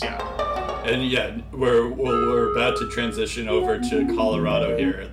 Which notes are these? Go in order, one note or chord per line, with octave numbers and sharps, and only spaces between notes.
A#3
C5
D5
F#4
C#5
G#4 D#6 E6
F#4
F#5
B3
C#4
F4
B3
E3
D5
A#4
C#4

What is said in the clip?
Yeah and yeah, we're well, we're about to transition over to Colorado here.